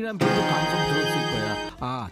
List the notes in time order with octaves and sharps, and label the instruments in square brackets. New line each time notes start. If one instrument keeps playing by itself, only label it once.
[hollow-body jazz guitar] D#3 F3 [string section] D#4 G#4 G6